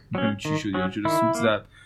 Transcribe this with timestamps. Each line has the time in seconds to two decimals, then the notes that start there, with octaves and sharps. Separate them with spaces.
0.15 F#3 C#4
0.45 D#3
0.74 F#3 C#4
1.05 D#3 E4
1.35 A#3